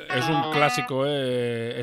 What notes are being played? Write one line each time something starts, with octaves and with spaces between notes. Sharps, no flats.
F#4
E3
E3
D#3
B3